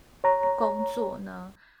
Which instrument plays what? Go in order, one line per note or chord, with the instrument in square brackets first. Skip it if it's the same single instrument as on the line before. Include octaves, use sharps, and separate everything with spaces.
[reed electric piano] C#5 A#5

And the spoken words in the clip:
工作呢，